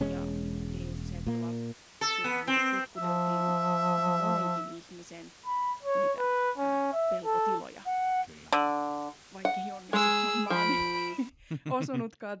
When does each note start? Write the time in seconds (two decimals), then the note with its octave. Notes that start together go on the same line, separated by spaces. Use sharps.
0.01 E1 G#3 C#4
1.27 A#2 A#3
2.01 A4
2.24 B3
2.47 C4
2.97 F3 E5
5.46 B5
5.82 C#5
6.19 B4
6.58 C#4
6.93 E5
7.25 A4
7.86 F#5
8.52 D3
9.45 F#5
9.93 G#3 G#4 E6
10.50 F3 B5 D7